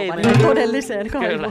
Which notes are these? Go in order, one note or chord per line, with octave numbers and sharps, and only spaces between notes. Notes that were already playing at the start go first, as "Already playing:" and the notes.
A#3
G#3
C3
A3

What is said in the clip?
Ei vaan mene ihan todelliseen Kyllä.